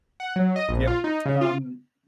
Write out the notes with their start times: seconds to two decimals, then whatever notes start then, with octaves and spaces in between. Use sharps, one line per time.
0.20 F#5
0.36 F#3
0.56 D#5
0.69 A#1
0.87 F4
1.04 D#4
1.26 C#3
1.41 F4